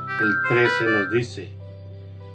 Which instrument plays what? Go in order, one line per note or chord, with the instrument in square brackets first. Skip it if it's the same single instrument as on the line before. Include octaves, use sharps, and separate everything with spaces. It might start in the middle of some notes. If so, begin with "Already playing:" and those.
Already playing: [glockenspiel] E6
[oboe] G4
[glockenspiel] G6
F6
[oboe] C5
B4
D5